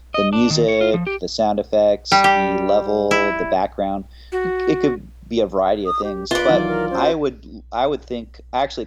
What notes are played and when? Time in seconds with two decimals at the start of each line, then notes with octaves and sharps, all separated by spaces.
0.14 D#5
0.33 D4
0.50 D#3
0.68 C#5
0.81 F4
0.94 F3
1.07 G4
2.12 G3
2.24 G4
3.11 E4
4.32 F#4
5.86 D#6
6.04 G4
6.31 F4 B4 D5
6.48 D#3 E3 F#3
6.67 A#4
6.91 C#4 F#4 C5